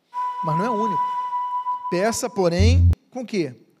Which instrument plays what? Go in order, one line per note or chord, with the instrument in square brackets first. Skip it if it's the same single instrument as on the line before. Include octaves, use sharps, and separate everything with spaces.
[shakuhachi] B5
[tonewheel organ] F2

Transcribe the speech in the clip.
mas não é o único. Peça, porém, com que?